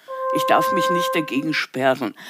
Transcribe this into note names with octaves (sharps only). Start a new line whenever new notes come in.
C5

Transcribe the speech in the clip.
Ich darf mich nicht dagegen sperren.